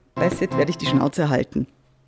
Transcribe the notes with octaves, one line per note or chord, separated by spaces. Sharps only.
C3 E3 C4 E4
C3 E3 C4
C3 E3 C4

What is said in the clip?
bei Sid werde ich die Schnauze halten.